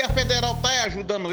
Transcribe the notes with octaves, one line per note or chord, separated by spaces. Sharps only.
D#1